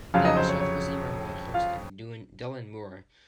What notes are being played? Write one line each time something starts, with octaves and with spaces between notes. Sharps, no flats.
F2 C#3 F#3 F4 F5
D#4 D#5
C5
C#5
C#5
F4 F5